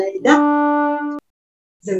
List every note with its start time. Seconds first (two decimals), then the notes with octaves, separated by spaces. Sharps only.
0.21 D4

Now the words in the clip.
העדה, זה